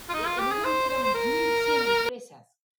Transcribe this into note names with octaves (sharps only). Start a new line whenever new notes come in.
F4
D#4
F4
G4
G#4
C5
C5
C5
A#4